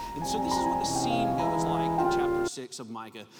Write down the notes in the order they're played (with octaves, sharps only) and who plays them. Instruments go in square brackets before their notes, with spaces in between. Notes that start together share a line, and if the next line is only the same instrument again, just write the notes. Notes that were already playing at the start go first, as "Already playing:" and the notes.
Already playing: [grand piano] A#5
[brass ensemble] F2 C3 G3 C4 [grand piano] G#5
[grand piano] G#5
A#5
G#5
[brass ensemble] C3 E3 G#3 C#4 [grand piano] G#5
[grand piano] G5
F5
G#5
[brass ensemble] E3 G#3 E4 [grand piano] A#5
[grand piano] G#5
[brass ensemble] C#3 G3 A#3 F4 [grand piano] G5